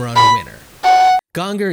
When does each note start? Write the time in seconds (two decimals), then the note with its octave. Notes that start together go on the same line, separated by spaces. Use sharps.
0.16 B5
0.84 F#5